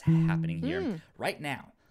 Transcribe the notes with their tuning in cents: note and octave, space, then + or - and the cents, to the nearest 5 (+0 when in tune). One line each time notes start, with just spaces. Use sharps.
E3 -20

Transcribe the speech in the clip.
happening here right now,